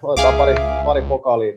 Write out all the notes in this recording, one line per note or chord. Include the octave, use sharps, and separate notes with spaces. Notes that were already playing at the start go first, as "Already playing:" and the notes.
C#2 G#4 E5 F5 D6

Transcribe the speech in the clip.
otetaan pari, pari pokaalia